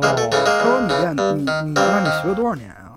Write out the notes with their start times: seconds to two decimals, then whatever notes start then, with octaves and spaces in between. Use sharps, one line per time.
0.02 E2 G#3 A#3
0.17 A3
0.32 C#3 E3 A3
0.46 G#3 A#3
0.60 E2
0.89 C#3 E3
1.18 G2
1.48 D#3
1.76 G2 A#3 C4
2.06 D#3